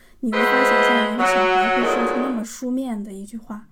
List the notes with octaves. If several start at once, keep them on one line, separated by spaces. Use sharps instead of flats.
F3 G#3 B3 B4 C5 E5
F#3
G2 A#2 D3 D#3 F#3 G#3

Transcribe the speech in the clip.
你无法想象一个小孩会说出那么书面的一句话。